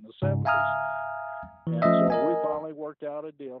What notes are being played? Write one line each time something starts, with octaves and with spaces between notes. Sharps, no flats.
G#2 C#3
E5 F5 G#5 A#5 D#6 F6
E3
F3 A3 C#4 D#5 E5
A#4 D#5 G#5